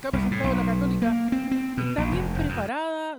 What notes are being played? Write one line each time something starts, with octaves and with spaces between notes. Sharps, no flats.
C2
A2
B1
A#3
C4
C4
B2
A#1
F1
F1
F2